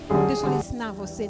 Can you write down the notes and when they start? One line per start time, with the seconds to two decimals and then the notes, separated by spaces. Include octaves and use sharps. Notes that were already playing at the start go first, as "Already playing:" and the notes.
0.10 F#2 D3 G3 G#4
0.43 D3 G3